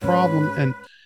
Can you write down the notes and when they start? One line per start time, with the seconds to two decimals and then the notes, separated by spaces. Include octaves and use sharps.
0.01 G#2 C#4 B4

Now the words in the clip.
problem and